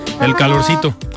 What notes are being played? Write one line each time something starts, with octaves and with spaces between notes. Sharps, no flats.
C#4
A#4
F4
C#4
D#4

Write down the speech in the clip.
el calorcito.